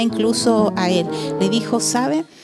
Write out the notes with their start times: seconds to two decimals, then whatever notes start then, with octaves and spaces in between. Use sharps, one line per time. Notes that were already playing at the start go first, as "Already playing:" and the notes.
Already playing: G#4
0.09 A2
0.25 B3
0.41 A2
0.58 F#3
0.74 A2
0.90 G#3 G4
1.06 D#3 A#4
1.15 A4
1.23 C#4
1.30 A4
1.39 D#3 A#4
1.55 G#3
1.72 D#3